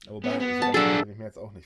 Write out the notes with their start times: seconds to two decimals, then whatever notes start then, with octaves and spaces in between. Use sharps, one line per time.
0.24 B3 C#4
0.40 B3
0.62 A5
0.74 F#3 D4 G#4 A4 E5